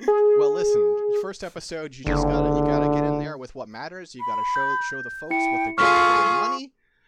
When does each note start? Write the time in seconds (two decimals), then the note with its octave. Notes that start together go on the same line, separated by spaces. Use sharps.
0.08 G#4
2.07 F#1 D3
4.20 B5
4.56 G6
5.30 E4 G5 C#7
5.78 F4 G#4 A4 C#6 F6 B6